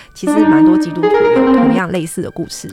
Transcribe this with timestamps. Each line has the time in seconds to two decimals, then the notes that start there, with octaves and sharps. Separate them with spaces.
0.27 D4
0.36 D#4
1.03 G#4
1.14 A#4
1.24 A#4
1.36 C4
1.47 C4
1.57 A#3